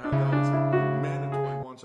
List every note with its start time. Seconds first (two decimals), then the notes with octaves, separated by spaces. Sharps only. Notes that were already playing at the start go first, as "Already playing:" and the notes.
0.04 D4
0.12 C#3 E4
0.32 D4
0.53 E4
0.73 F#4
1.32 G#4